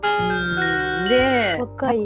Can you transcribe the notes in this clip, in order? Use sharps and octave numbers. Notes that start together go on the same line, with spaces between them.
G#4 F6
G6
F#4 F#6 A#6
F#7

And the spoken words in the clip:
うん。で若い。